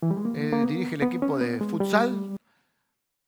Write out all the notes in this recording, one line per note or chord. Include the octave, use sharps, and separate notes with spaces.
E3
G3
G#3
A#3
A#3
B3
B3
C#4
B3
G#3
G3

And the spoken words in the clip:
eh, dirige el equipo de futsal,